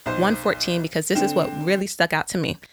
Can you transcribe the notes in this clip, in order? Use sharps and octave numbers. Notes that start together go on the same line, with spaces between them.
B1 C5
D3 C4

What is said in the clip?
1:14 because this is what really stuck out to me.